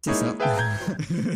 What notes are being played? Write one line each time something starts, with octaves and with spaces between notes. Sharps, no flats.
G#3 A#3 D#4 E4 G#4 C#5
G#4 B4 E5 F5 G5 A5
A#5 G6 G#6